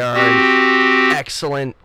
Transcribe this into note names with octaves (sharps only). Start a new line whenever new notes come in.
C4 F#4 G4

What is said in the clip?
are an excellent